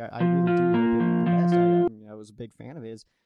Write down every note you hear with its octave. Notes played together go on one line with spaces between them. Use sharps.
F3
F4
A#3
F3
F3
F4